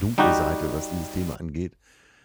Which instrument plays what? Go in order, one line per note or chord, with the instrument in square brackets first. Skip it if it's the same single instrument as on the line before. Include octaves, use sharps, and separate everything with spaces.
[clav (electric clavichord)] G3 D#4 F#4 G4